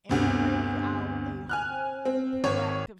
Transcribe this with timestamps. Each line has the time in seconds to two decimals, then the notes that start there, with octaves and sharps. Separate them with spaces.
0.09 G1 D2 C3
1.49 G#5 F6 F#6
2.05 C4
2.44 G#1 C#5